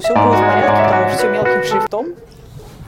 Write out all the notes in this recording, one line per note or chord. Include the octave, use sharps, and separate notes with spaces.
E5
G#2 D5
F#4
G#3
F#4
C#5
G#2 D5
E5
D5
F#4
F#4 B4
F#4 B4
G#3 A4